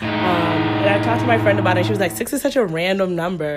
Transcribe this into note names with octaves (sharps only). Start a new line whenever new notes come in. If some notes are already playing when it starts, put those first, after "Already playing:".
A2 D#4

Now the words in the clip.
Um, and I talked to my friend about it. And she was like, six is such a random number.